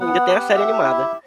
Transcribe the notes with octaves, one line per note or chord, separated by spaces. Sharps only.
B3 F#5
G4
G4 E5
E4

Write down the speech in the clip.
ainda tem a série animada.